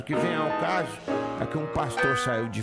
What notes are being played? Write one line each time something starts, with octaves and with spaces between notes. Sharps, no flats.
B2 E3 G#3 A#3 D#4
A5
A#2 C#4 D#4 G#4
B3 G5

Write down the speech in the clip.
O que vem ao caso é que um pastor saiu de